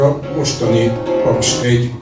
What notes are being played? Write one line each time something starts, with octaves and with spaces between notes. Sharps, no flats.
C#3 F#3 C4 C#4
C#3 F3 C4 C#4
C4
C#4
D#4
C3 F3 A#3 C#4
F4
F#4
D#3 G#3 C4 G#4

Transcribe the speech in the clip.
a mostani Paks 1,